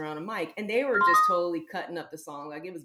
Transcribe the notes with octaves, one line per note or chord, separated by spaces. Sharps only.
F6
C6
A#6
D#6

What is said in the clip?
around a mic, and they were just totally cutting up the song like it was